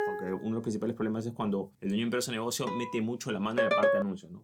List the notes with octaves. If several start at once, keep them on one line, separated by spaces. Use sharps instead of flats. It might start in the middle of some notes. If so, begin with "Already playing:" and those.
Already playing: G#4
B4
C#5
D5
C#5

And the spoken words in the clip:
Porque uno de los principales problemas es cuando el dueño de empresa de negocio mete mucho la mano en la parte de anuncios, ¿no?